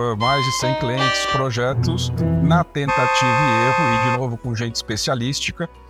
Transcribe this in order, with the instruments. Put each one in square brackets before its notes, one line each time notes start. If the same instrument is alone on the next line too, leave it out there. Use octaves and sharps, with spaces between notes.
[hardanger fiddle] C6
D#4
G4 D5
[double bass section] F2 B2
F2 E3
[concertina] C5 A5 C#6 D#6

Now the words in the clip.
mais de 100 clientes, projetos na tentativa e erro e de novo com gente especialística.